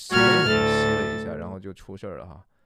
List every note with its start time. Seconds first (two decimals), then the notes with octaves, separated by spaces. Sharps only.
0.11 A#2 G3 F#4 F6 G#6
0.46 D2 A2 A4 A6